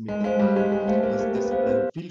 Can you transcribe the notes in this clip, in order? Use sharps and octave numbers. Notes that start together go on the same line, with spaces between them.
G#3
G#3 C5 F5
G3
G#3 G4
G#3
A3 C5 F5
A#3
A3 G4
B3
A#3
B3 C5 F5
C4